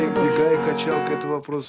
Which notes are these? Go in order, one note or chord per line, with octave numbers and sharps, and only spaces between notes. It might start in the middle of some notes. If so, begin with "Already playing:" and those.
Already playing: D#3 F#3 A#3 C#4
A#4
C#3 F#3 A#3
F#4
F#4